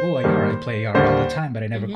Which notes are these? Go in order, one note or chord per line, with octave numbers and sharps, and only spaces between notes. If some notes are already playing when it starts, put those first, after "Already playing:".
Already playing: C5
G2 D#3 G3 A#3
D#2 D3 G3 A#3 C5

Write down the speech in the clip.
Oh, Ayar. I play Ayar all the time, but I never mm-hmm.